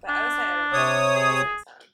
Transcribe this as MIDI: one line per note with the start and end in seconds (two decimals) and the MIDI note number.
0.09 1.07 62
0.73 1.42 48
0.73 1.42 73
0.73 1.42 87
1.15 1.58 68